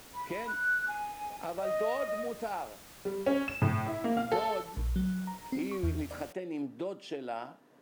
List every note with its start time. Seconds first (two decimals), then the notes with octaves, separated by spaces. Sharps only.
0.14 B5
0.48 F#6
0.88 G#5
1.61 D#5
3.05 G3
3.26 C#4
3.48 E7
3.62 A2
3.86 E4
4.04 A#3
4.17 F5
4.32 A4
4.77 A#1
4.96 F#3
5.27 A#5
5.52 C4
5.71 C#6
5.83 E2
6.11 D5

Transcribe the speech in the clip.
כן? אבל דוד מותר. דוד, היא להתחתן עם דוד שלה,